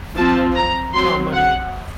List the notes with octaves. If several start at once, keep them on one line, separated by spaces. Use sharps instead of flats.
F3 C4 A5
A#5
F#3 C4 C6
F#5